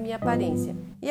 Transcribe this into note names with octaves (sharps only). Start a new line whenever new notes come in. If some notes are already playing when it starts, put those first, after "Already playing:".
G#2 F3 B3 D#5